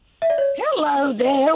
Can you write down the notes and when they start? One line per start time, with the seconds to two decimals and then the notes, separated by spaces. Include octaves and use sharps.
0.22 E5
0.30 D5
0.38 C#5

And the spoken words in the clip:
Hello there.